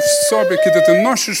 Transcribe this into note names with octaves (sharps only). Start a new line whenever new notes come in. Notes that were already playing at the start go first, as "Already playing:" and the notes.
Already playing: D5
C#5
C5
C#5
D#5
E5